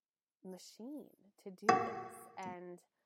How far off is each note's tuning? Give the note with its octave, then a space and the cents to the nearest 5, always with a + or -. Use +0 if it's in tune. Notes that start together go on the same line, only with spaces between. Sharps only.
F#4 +35